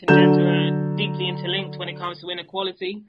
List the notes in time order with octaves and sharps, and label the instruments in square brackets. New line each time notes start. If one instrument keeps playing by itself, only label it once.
[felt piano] D3 F#3 A4 A#5 G6 E7